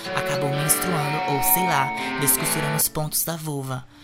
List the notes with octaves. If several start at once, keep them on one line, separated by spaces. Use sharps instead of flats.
F#3
D3 G3
F#5 A#5
C3
A2 E3